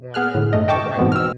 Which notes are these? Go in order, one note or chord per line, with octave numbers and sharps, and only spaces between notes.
B3 G#4 F6 F#6
A2 D3
G2 A3 D#5
D#5 G5 A5 C#6 D6
G#2 B2 E3 G#3 B3 C4
E6 F6